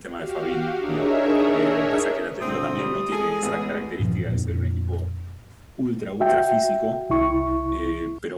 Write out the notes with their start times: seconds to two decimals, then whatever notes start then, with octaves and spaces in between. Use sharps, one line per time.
0.15 F#4 G4 F5
0.78 D4 D#4 G#4 A#4 C#5 E5
2.41 D2 C4 D#6
2.79 G3
3.12 G#3 G#4 A4
3.43 A1 B3
3.99 E2 G2 A#2 F3
4.29 F2 A#2
6.20 F#4 E5 G5
7.10 C2 E4 C#6